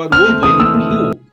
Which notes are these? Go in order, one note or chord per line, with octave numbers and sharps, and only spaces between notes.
C4 F6
A3
E3 D#6
A3 E6
A3
A3